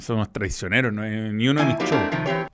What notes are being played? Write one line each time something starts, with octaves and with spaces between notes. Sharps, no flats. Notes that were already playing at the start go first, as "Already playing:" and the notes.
D#3 A#3 E4 G#5
F3 F#3 A#3 D#4 E4 G4
G#3 A3 C4 D4 A#4
C3 D#3 F3
E3 C4 G4 C#5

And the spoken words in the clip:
somos traicioneros. No hay ni uno de mis shows.